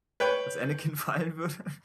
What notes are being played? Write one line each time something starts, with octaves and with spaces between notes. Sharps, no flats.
B4 C#5 G5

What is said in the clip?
dass Anakin fallen würde.